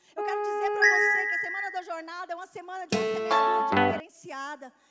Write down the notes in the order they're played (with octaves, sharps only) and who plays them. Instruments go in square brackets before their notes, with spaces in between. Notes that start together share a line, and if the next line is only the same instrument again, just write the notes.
[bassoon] G#4
[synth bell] G#6 A#6 B6
[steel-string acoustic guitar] A3
[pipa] C#4 A4 A5
[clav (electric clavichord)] G2 B3